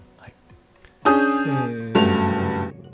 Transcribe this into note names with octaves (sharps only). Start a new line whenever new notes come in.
C#4 D4 G#4 D#6 G6
F#1 G2 F#3 A3 F7